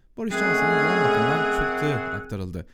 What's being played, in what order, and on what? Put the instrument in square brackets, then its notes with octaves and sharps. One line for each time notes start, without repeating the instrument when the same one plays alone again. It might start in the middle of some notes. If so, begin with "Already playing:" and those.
[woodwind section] F#2 C4 F#5 [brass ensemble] G#3 A3 C#4 [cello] G#4